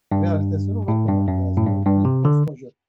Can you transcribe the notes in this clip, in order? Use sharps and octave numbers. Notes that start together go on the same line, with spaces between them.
G2
A2
G2
F#2
A2
G2
G2
C3
D3